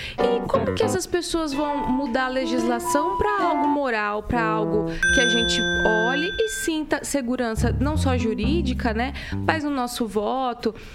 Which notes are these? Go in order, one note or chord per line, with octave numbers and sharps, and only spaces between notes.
F#3 G3 B3 C#4 A#4 D5
F#2 C3 A3 A#3
F#2
G#2 B3 C4
D4 B4 A5
E4
F4
B5
D4 E4 F4 F5
F#4
E3
F3 G6
C#2 G#2
F2
B3
C#2 G3 A#3
G2